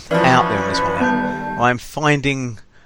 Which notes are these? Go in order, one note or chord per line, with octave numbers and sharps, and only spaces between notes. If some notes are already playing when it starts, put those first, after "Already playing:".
E3 F3 C#4 F#4 B4 D5 F6
D#3 G3 B3 A5 G6